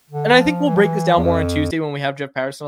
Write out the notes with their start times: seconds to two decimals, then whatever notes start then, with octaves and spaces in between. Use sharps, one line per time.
0.10 D3
0.33 E3
0.39 F3
0.67 E3
0.75 F3
0.83 E3
1.17 E2
1.23 F2